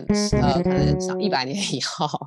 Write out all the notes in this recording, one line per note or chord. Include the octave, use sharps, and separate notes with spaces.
G#3
C#2 B2 G#3
F#3
F3
F#3
D2 D3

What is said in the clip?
呃，可能上一百年以后，